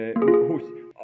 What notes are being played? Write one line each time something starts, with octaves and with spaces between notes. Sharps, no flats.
A#3
G#4
F4
G#4